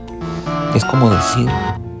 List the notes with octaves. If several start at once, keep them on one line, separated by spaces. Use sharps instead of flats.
E2
D3 E3
F#3 F6
E4 C5
C#4 E4 D#5 E5 F#5 G#5
G#2 F#3 A#4